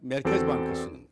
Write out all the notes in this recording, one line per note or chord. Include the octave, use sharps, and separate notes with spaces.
E2 C4 F#4 A4 D7